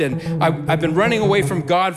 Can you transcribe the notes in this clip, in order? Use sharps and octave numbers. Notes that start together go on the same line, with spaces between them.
E3
E3
D3
C#3
D3
E3
F3
D3
C#3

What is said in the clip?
and I, have been running away from God